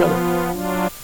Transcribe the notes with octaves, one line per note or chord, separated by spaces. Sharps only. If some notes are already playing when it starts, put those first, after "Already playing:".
Already playing: F3 B3 F4
F#3 D4 F4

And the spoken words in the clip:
other